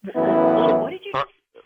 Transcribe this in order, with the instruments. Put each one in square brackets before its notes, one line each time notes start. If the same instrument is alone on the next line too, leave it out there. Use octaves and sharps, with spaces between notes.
[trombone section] A1 F#2 E3 B3 E4